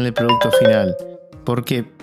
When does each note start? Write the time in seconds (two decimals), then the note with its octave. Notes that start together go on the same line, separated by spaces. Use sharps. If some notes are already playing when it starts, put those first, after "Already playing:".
0.17 D5
0.29 B5
0.41 D5
0.53 C5
0.65 C#5